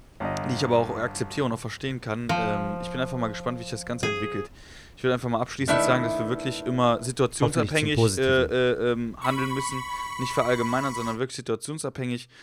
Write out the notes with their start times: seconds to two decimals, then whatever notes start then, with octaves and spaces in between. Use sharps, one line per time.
0.20 G1 D#5
2.29 F3
4.03 G#4
5.68 D#3 A3 D4 E4 B4 E5
9.21 B5 C#6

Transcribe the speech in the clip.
die ich aber auch akzeptiere und auch verstehen kann. Ähm, ich bin einfach mal gespannt, wie sich das Ganze entwickelt. Ich will einfach mal abschließend sagen, dass wir wirklich immer situationsabhängig äh, äh, ähm, handeln müssen. Nicht verallgemeinern, sondern wirklich situationsabhängig.